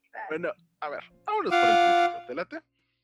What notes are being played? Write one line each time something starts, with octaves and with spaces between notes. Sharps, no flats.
F4 F5 F#5 D6